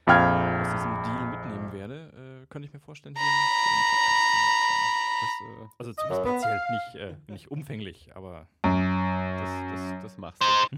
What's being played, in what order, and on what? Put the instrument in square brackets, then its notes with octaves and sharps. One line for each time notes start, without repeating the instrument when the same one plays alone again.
[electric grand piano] A#1 F2 F5 G5 F6 G#6
[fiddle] A#5 B5
[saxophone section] D#5
F#2
B3
F5
[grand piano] F#2
[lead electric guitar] D#4 C5